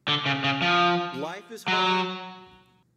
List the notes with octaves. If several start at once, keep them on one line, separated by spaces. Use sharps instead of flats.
D3
C#3
C#3
F3
F#3